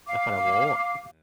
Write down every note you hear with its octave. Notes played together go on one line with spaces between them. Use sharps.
F5 D6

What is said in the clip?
だからもう、